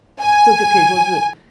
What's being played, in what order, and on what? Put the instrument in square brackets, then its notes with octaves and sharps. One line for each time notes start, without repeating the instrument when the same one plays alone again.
[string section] G#5